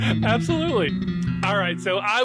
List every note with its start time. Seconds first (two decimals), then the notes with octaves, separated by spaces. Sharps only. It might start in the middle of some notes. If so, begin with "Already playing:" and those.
Already playing: A2
0.10 D#3
0.22 D#3
0.29 E3
0.49 B2 F3
0.68 F3
0.88 F#3
1.02 F#3
1.07 F3
1.27 B2